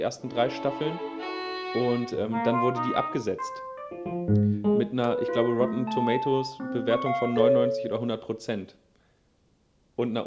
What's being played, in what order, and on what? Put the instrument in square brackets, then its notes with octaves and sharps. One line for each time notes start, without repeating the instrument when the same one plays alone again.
[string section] C#4 E4 A4
[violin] F#4
[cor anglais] A#3
F4
D#4
[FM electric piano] C5
D5
F3
F3
G#2
G#3
[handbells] B4
F4
A3
A5
C4
C#6
F5
[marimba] A4 C#5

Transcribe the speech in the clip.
ersten drei Staffeln, und ähm, dann wurde die abgesetzt. Mit einer, ich glaube, Rotten Tomatoes Bewertung von 99 oder 100 Prozent. Und einer